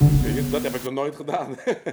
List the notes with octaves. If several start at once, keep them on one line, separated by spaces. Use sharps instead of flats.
D3
A3
D3
B3